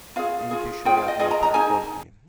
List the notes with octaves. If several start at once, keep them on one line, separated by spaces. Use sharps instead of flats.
F4 G#4 F5
F4 G#4
F4 G#4 G5
F5
D#5
F4 G#4 D#5
A#5
A#5
D#4 G#4 G#5